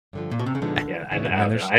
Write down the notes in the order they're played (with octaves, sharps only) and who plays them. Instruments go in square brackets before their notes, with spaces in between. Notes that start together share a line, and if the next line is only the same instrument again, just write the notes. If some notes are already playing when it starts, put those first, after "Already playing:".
[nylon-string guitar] G2 D3 F3
[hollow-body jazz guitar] A#2
B2
C3
C#3
[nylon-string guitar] A#2 F3 G#3 B3 D#4 [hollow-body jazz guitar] D3
[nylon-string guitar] D2 C#3 E3